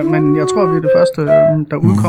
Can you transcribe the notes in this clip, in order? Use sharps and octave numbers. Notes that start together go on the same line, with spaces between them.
E4
F4
F#4
C5
E5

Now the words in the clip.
øh, men jeg tror, vi er det første, øh, der udkommer.